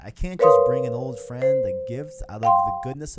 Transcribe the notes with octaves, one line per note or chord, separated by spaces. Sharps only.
A#4 B4 C#5 F5 C6 D#6
C5
F5 G5 C6